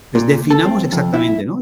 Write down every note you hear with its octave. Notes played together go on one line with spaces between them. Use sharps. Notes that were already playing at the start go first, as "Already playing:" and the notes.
A#2
A4
C4
F2
E4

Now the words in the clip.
Les definamos exactamente, ¿no?